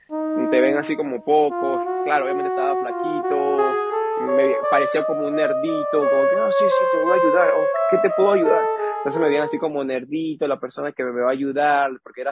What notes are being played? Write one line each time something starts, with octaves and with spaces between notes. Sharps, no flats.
D#4
F4
F#4
F#4
F4
F#4
G#4
A4
C#5
D5
D#5
D#5
D5
C#5
C#5
C5
C5
C#5
E5
D#5
A4
G#4
A#4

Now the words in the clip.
Te ven así como pocos. Claro, obviamente estaba flaquito, me parecía como un nerdito, como que, ah, sí, sí, te voy a ayudar, o ¿qué te puedo ayudar? Entonces me veían así como nerdito, la persona que me va a ayudar, porque era